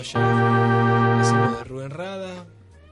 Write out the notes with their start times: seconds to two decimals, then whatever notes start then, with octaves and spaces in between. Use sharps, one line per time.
0.15 A#2 G4